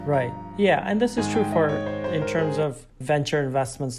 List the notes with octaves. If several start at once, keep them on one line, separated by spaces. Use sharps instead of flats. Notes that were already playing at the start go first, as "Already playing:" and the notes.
Already playing: G2 F3 A#5
A#5
G#2 D#3 G#3 G#5
G5
D#5
C#5
C5
C5
A#4
G#4